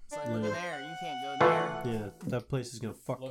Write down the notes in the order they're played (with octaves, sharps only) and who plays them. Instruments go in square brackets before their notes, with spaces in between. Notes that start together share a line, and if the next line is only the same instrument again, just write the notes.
[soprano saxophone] D4
C5
F#5
[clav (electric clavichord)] E3 A3 F4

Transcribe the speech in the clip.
It's like, look Yeah. at there. You can't go there. yeah, that place is gonna fuck you up.